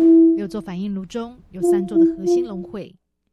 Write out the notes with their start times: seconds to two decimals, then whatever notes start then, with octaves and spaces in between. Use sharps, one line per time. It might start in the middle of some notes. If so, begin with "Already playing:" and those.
Already playing: E4
1.62 F4
1.94 E4
2.25 F4